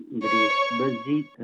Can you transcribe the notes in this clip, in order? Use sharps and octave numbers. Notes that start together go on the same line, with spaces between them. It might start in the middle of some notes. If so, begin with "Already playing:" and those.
C#5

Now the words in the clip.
እንግዲህ በዚህ